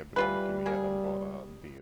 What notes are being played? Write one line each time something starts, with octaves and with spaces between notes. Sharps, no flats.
E3 G3 F4 B4
A#3 G#4